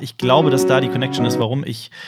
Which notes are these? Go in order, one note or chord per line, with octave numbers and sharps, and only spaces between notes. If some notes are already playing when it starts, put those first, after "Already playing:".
F#3
C#4 F#4
F#3
C#4 F#4
C#3
F#3 B3 D#4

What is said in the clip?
Ich glaube, dass da die Connection ist, warum ich